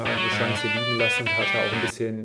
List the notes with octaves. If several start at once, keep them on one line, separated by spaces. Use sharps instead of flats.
A#2
F#3
G#2
D4
D5
B3
E4
G3
F#2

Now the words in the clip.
oder andere Chance liegen lassen und hatte auch ein bisschen,